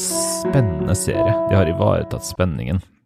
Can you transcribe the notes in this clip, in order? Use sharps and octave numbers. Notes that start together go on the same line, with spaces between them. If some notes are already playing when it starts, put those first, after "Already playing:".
Already playing: F#3
E4
F#3
F#3
E4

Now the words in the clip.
spennende serie. De har ivaretatt spenningen.